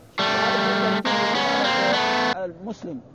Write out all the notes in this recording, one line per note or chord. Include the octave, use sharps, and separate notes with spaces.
G3 A3
G#3 A#3
B3 C#4
A#3 C4
A3 B3